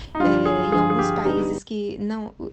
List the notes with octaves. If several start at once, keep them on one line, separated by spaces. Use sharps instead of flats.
D#4
G2 D3 F3 F4
G#4
G2 D3 F3 G#4
G#4
G4
D3 G3 B3 D4 D#4 G4